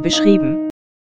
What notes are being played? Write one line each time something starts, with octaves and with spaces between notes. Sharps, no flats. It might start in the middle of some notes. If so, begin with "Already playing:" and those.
Already playing: D#4
D#4